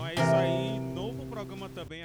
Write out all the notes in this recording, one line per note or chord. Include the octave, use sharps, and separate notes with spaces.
C3 E3 A#4